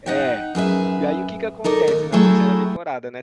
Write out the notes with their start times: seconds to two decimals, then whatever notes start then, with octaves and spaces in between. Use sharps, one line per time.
0.06 D#4 F#5 G5
0.55 F#2 G#4 B4 E5
1.64 D#4 A4 A#4 D5
1.88 D#2
2.12 F#3 A3 E4 G4 G#4